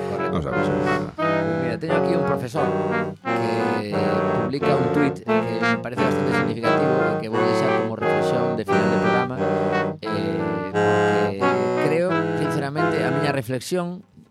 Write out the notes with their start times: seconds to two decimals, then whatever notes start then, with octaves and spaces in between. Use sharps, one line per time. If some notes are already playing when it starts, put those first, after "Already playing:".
Already playing: F#2 C#3 F#3
0.17 E4
0.50 G2 D3 F#3 F4
0.84 F#4
1.19 G2 E3 D#4
1.87 F#2 C#3 F#3 D4
2.21 C#4
2.54 G2 D#3 F#3 B3
2.88 A#3
3.23 A#2 F#3 C4
3.57 B3
3.91 G2 D#3 F#3
4.24 A3
4.59 F#2 D3 F3 A3
4.93 A#3
5.27 A#2 F3 A3
5.61 A#3
5.96 G2 D3 F#3 A3
6.29 A#3
6.63 G#2 D#3 F#3 E4
6.97 F4
7.32 A2 F#3 F#4
7.66 G4
7.99 F#2 D#3 F#3 G#4
8.67 G2 D#3 F#3 G4
9.02 G4
9.35 G2 D#3 F#3
9.70 F#4
10.03 A2 E3 E4
10.38 D4
10.72 G#2 F3
11.41 B2 F#3 C#4
11.74 D#4
12.08 G#2 E3 E4
12.42 E4
12.76 G#2 E3 F4
13.10 E4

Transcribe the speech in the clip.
Correcto. Non sabes, é unha... Pois pues mira, teño aquí un profesor que publica un tuit que me parece bastante significativo e que vou deixar como reflexión de final de programa eh, porque creo, sinceramente, a miña reflexión